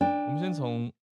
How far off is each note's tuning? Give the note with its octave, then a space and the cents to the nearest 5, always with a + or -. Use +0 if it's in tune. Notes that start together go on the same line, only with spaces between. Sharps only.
D4 +0 G5 +30